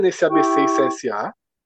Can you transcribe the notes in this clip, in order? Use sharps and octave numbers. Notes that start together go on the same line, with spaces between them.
E4 G4 G5 C#6